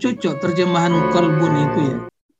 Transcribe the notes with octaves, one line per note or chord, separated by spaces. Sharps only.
C#5
D2 F3 F#4 B5
A#1 A5